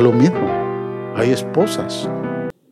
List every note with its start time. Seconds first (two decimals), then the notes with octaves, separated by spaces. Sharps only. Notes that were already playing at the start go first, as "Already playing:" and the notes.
Already playing: B2 G3 A4 B4
0.12 A4
0.33 B2 G3 G4
0.47 F4
0.61 F4
1.17 B2 G3
1.60 E4
2.03 C3 E3 G3
2.23 B3